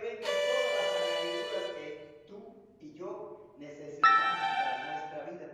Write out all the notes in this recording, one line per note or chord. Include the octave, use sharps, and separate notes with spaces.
B4 D5
F#5 G5 A5 E6 A6 A#6